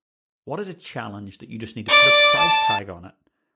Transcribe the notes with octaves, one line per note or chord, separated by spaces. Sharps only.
D5
A5